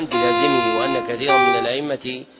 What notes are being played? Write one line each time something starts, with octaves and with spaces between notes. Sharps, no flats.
F4
G4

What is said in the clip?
بلازمه وأن كثيرا من الأئمة